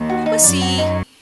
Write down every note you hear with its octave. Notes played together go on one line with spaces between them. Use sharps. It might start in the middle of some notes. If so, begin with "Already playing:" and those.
Already playing: D#2 D#3
F#4
D#4
F#2 F#3 D5
F#4
D#4